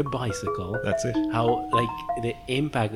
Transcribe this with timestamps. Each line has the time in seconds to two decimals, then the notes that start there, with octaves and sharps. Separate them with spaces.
0.06 C#6
0.30 B4
0.47 G#4
0.74 C5
0.92 E5
1.15 D#4
1.48 F#5
1.73 C6
1.89 A#5
2.09 F5